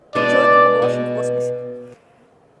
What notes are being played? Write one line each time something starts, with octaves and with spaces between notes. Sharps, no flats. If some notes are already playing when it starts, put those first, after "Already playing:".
B2 G#3 B3 D4 D5
B2